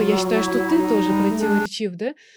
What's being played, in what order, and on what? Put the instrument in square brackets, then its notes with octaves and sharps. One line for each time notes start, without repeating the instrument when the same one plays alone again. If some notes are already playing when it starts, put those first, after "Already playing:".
Already playing: [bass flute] F#3 [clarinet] F4
[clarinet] E4
D#4
[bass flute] G3
A3
[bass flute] G#3 [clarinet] D4